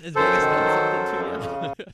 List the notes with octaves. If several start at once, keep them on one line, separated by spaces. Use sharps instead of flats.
F#2 A4 C5
D#3
F#3
F#2
F2
C#3